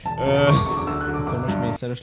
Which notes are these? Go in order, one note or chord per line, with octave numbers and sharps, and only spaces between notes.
E1 A5
E2 B2 F#3
F#1 C#6
D6
E2 D3 F#3 C#6
D6
D2 E6
F#6
D3 F#3
D6
G1 D6
G2 F#3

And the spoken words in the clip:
Ö, Akkor most Mészáros